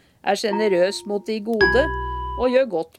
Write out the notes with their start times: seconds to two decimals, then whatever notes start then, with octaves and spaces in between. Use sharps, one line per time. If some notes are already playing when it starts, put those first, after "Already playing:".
0.51 F4 A#5
1.61 B1 F4 G4 G#5 B5 G#6